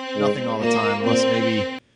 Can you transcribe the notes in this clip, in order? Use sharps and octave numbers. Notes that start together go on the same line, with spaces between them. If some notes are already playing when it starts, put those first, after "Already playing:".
Already playing: C4
G#2
A#2 A#3
A#2 C4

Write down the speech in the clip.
nothing all the time, unless maybe